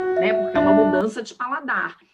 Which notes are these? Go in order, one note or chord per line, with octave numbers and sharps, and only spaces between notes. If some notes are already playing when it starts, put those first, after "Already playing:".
Already playing: F#4
E5
D4 E5